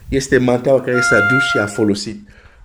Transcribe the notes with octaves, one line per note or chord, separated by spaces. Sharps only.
F5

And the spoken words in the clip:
Este manteaua care s-a dus și a folosit.